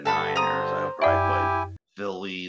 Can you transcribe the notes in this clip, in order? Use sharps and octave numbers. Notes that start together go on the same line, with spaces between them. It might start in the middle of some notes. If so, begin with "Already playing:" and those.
G2 D3 A4 A5 B5
C5 A#5 D#6
F#2 E4 G4 D5 E5 G#5